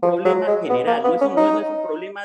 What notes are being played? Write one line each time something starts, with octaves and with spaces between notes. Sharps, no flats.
F3
F#3
G#3
B3
A#3
B3
C#4
D#4